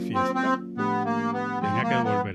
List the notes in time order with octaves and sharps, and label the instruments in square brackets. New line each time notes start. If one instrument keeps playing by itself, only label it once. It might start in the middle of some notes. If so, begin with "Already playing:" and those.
Already playing: [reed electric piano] F#3 A#3 C#4 F4
[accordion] C4
C4
[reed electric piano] A2 F3 A3 D4 G4 [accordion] B3
[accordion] A#3
B3
[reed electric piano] A#2 F3 G#3 [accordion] C4
[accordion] A#3
B3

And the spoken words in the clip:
fiesta tenía que devolver